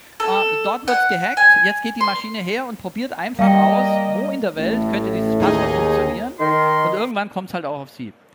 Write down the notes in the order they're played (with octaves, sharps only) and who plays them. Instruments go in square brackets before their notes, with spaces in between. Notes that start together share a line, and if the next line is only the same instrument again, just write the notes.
[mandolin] A4
F#5
G#5
C6
[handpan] G3 [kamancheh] A#3 D#5 [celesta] F5 G5
[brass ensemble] A1 A2
[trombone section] D#2 [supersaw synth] D#4 G#4 D#5
[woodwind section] D#3 C6